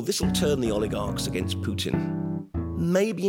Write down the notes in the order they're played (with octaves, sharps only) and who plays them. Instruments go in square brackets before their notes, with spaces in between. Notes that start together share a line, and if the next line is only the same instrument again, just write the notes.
[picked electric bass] B1 F#2 F#3 D4
D1 G#1 D2
B1 A#2 C#3
F#2 A2
G1 E3 G3 D4
E2 A2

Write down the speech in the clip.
this will turn the oligarchs against Putin. Maybe